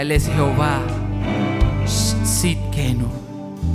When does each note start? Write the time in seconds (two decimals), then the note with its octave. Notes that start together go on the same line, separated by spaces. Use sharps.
0.23 B2 E3 D#4
1.21 G#2 C3 E4
1.80 A3